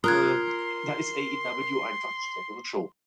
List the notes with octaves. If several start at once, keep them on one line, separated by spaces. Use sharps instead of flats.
F4 A#4 C6 D#6 F#6 G#6